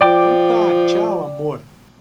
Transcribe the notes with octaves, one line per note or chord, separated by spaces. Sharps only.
F3 D5 G5 D6